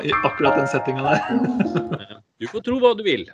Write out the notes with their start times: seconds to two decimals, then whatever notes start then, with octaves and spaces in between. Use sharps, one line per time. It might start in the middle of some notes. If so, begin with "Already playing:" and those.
0.12 C#6 E6 G6 A6 C7 D7
0.44 C#5 D#5 F5 G#5 A#5 F6
1.04 F#5 G#5
1.29 A3 B3 C4 A#4
1.65 F4